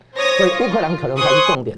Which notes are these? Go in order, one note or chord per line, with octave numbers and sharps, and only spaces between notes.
C5 C#5 D#6 A#6
F4
C5 G#5 C6 C#6 D#6 F#6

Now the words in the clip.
所以乌克兰可能才是重点。